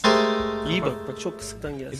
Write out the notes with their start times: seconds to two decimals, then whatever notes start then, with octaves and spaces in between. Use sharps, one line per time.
0.04 G#3 A3 G4 A#4 C5 G#5